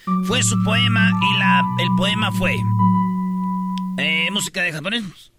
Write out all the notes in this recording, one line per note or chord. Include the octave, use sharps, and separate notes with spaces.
F#3 D6
A2
F#3 E6
A2
F#3 D6
A5
B2 B5
F#3 B5
B2
F#3
A2
F#3
A2
F#3 B5
B5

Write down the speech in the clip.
fue su poema y la, el poema fue eh, música de japonés.